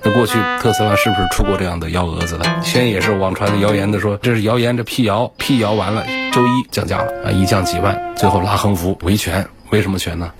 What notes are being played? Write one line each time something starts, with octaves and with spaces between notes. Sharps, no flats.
C5
B3
F#5
D5
F#5
D4
D5
E3 F3 C5 D5 G#5
A#2 A5
G4 A#4 C5
F3 G3 C4
D3
C4 B4
G5
C4 C5
D#5 B5
F4 C#5 F5
D#5 F#5 A5